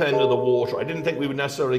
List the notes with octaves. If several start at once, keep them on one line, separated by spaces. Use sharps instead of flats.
G4 G#4 B4 D#5 A5